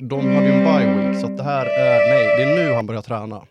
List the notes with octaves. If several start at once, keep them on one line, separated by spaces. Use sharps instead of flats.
G3 C4
D5 E5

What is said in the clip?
De hade ju en bye week, så att det här är, nej, det är nu han börjar träna.